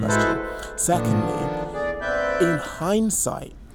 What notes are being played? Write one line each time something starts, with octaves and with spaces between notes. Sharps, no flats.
F#3 G#3 E4 A4 B4 C5
A3
D3 D#3 F3 B3 D4
E2 G#4 D5
G#2 C4 B4 D5 E5 G6